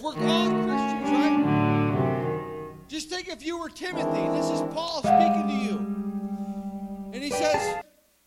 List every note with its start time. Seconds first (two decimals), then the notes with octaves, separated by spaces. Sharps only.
0.13 D#3 A3 F#4
0.70 C#4
1.01 G3 C#4 D4
1.40 A2 D3 F#3
1.93 F#2 C3
2.25 D#3
3.91 D#3 E3 G#3 C4 D4 E4
5.04 G3 G#3 D#5 F5 F#5
7.31 B4 D5 G5
7.54 G#4 F5 A5